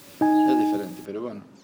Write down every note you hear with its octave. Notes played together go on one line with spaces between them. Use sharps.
D#4 G#5